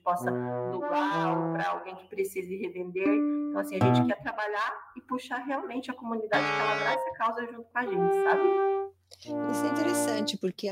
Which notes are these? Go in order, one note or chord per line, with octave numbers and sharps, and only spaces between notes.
B2
D4
E3
D4
B2 E4
D3 G#3 C#4
C5 A#5
G4
A#2 D4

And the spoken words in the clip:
possa doar ou para alguém que precise revender. Então, assim, a gente quer trabalhar e puxar realmente a comunidade que ela abrace a causa junto com a gente, sabe? Isso é interessante, porque,